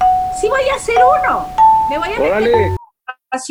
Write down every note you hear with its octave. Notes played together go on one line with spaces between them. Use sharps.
F#5
F#5
A5
F#2